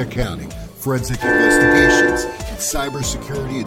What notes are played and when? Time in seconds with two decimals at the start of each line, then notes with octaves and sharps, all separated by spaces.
1.21 D2 B2 D4 F4 G5 A5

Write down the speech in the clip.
accounting, forensic investigations, and cybersecurity